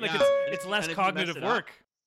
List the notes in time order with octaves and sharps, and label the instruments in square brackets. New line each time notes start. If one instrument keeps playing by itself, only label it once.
[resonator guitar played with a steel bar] C#5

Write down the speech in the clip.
Like yeah. it's And it's less and if you mess cognitive it up, work.